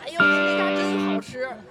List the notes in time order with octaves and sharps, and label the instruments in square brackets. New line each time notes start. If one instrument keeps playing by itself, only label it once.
[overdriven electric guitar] G3 D4 [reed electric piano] F6